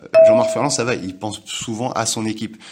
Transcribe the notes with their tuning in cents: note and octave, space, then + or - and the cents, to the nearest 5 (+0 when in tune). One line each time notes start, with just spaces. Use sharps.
E5 -30